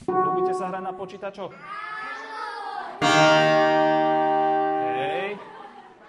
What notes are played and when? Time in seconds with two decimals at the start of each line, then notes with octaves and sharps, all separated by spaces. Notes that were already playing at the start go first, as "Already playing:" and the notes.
0.08 F#4
3.02 D#3 A#3 G4